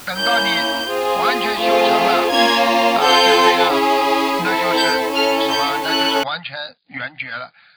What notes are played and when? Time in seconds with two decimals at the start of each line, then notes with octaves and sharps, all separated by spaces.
0.17 A#3 C#4 E4 G6
0.88 C4 F4 G#4
1.60 A3 C4 F4 G#4
2.30 A#3 C#4 F4 G#6
3.01 C4 F4 A4 G6
3.72 C#4 E4 G#4
4.43 C4 E4 A4
4.79 G6
5.14 C#4 E4 A4 F6
5.50 G6
5.85 C#4 E4 A4 F#6